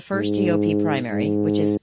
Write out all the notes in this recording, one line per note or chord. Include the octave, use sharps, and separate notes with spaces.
G#2
G#2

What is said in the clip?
first GOP primary, which is